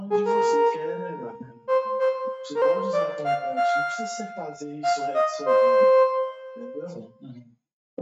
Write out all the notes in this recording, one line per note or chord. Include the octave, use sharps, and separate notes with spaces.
G#4
A#4
C5
C5
A#4
C5
D5
F5
F5
F5
D#5
C5